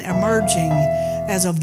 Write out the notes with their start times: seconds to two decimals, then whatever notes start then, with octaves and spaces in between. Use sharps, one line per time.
0.09 E2 B2 E5
0.41 F5
0.71 E5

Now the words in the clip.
emerging as of